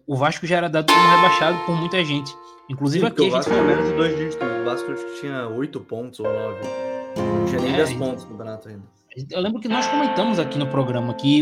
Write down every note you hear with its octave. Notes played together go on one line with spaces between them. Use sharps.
F4 A4 A#4 A5
D#2 D#3 A#4
F4 C#5
A#4 C5
C4 D5 A#5
F2 A2 C#3 F3 G#3 C4 F4
C#3 C4 D#4 G4 A#5
A3 C4 A4